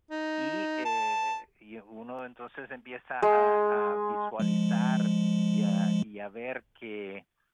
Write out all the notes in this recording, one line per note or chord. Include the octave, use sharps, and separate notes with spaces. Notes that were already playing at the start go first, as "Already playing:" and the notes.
D#4
A5
G#3
F3 G#3